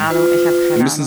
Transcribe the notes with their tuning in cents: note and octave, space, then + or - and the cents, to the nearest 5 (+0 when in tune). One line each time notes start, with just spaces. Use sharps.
F4 +0 B4 +45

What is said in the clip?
Ahnung. Ich habe keine Dann müssen Ahnung.